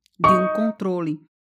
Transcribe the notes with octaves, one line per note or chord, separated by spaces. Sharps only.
D#4 C#6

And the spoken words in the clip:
de um controle.